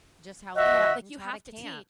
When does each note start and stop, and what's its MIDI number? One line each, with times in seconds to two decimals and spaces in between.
0.56 0.93 66
0.56 0.92 75
0.56 0.93 76
0.56 0.93 78